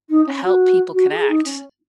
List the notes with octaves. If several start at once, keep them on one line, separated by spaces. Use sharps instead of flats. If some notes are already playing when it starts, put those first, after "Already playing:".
D#4
C#4
F#4
F#4
G#4
D#4
C#4